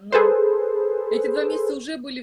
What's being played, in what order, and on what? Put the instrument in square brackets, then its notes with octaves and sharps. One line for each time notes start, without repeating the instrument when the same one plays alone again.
[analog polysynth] G#4 A4 B4 C5